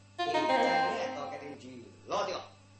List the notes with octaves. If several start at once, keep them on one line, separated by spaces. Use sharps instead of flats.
F4
D#4
C4
A#3
C4